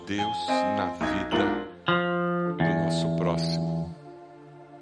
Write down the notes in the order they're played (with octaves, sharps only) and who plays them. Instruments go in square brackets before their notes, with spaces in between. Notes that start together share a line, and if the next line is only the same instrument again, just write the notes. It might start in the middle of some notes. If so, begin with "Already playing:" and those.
[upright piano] G#5 G7
C4 D#5 G#5 D7
B1 D#4 G#6
B1 G#2 D4 F4 A#4 F#7
[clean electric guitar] F3
E2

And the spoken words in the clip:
Deus na vida do nosso próximo.